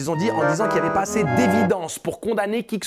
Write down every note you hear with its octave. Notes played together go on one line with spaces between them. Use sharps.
A2 A#5
D4 D#4 F4 A#4 C5 D5
D#3 G3 E4 G#4 B4
E2 G#3
G2 B2 F5 G#5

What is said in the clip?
Ils ont dit en disant qu'il n'y avait pas assez d'évidence pour condamner qui que